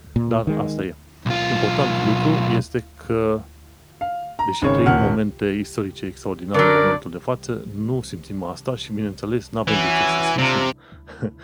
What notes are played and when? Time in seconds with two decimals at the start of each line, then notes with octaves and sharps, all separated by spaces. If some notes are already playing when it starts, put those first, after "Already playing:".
0.16 A#2
0.47 D#3 G#3
1.26 B1 F4
4.01 F5
4.39 A#5
4.62 G#1 C#3 C#5
4.86 D#1 C#5 F#5 F6
6.54 D3 F#3 A#4 D5
9.68 E3 C#4 F#4 G#5
10.38 C3 D4 F4 A#5